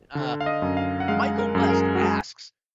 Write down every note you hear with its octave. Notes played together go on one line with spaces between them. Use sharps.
D3
F5
D#5
F#2
F5
F#5
G#3 F5
A#4
F#2
G#4
A#4
F#4
G#3 G#4